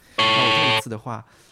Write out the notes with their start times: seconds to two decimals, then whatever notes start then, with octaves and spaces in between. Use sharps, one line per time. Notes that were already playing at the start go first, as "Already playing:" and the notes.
0.19 A4 C#5